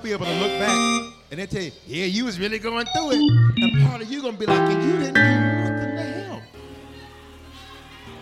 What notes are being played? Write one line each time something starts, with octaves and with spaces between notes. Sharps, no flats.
C4 G4 F5
A#3 D6 D#6
F#5
D4
A#2
A#3
C#3
E3 F4 G4
A2 A3 C#4 D4 G6 A6 B6